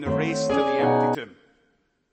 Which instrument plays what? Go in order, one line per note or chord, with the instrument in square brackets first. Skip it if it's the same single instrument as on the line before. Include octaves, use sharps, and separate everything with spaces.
[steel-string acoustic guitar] D#3 A3 C4 [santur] F#3 C5
[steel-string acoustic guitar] C#4 D5 [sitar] G#4
[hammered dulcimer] B2 D#4 F#5 [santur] F#4 C5